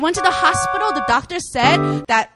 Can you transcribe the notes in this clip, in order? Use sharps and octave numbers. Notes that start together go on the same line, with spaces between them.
C#5 F#5 D6
D3 B3 G4 E5 D#6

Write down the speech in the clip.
went to the hospital. The doctor said that